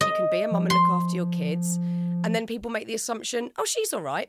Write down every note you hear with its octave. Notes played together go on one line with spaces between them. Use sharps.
D#5
F3
C6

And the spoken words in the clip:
You can be a mum and look after your kids. And then people make the assumption, oh, she's all right.